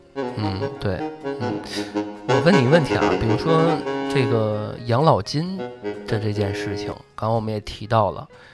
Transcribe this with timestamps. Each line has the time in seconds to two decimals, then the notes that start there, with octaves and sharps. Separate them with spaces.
0.16 C#3
0.23 B2
0.42 D#3
0.61 C#3
0.99 D#3
1.24 C#3
1.41 B2
1.50 G#2
1.76 G#2
1.95 G#2
2.29 B2
2.33 C#3
2.53 C#3
2.71 B2
2.90 G#2
3.01 G#2
3.10 F#2
3.28 G#2
3.47 C#3
3.58 C#3
3.67 D#3
3.86 C#3
5.58 B2
5.83 G#2
6.09 B2
6.35 G#2